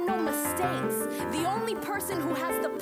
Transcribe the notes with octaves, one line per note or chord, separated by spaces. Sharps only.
A3
D4
F2
C3
A3
D4
F2
C3
A3
D4
F2
C3
C4
A4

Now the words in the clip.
no mistakes. The only person who has the